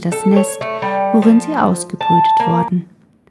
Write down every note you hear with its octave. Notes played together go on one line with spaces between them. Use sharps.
A4
C#5
A3
G3
F3
A5
A#3